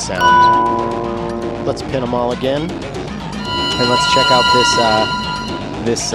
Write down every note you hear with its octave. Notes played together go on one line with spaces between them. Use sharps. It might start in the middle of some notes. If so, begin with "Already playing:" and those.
A#2 B5 F#6
B5 F6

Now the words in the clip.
sound. Let's pin them all again. And let's check out this uh, this